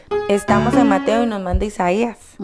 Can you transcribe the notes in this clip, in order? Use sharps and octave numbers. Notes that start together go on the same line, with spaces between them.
G#4
D2
C#4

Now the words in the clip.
estamos en Mateo y nos manda Isaías.